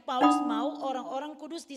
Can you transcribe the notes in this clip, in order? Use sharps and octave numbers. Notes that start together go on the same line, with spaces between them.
D4 D#4 D5 F#5 B5 D#6